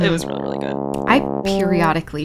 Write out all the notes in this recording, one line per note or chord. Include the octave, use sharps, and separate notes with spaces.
C#2
G3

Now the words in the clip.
It Mhm. was really, really good. I periodically